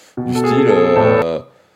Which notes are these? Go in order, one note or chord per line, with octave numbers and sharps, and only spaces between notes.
B2
A4
G#4
A4
A2 A4